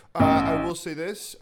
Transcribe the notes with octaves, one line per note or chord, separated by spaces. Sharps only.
A1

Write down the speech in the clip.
Uh, I will say this.